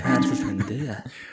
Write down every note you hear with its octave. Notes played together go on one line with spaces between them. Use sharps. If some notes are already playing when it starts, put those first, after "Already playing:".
F#3 C4 C#4 D#4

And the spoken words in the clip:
Саарлал хүн дээ.